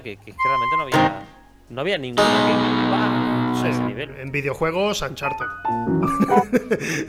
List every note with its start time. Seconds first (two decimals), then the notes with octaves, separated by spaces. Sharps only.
0.39 C6
0.92 G2 C3 D#3 G#3 C4
2.18 B2 G#3 D#4
5.23 A5 D#7
5.40 D#6 F#6
5.65 A#2 A5
5.86 F#2 D#3 E3 F#3
6.00 C#4 D6
6.28 G4 G#4 B4 F#5 A#5 B5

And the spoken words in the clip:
que, que realmente no había, no había ninguna que no, sé, En videojuegos, Uncharted. en